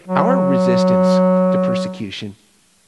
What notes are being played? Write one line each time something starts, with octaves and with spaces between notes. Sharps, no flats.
F#3
F#3